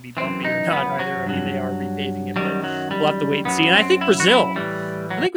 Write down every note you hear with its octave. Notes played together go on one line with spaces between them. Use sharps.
F#2 E3 C4
D#4
B3
F#3
G2 F#3
F#2 D#3 F#3 G3
F#3
G3
F#2 F#3 B3
C4
E4
F#4
E4
A2 E3 G3
F#3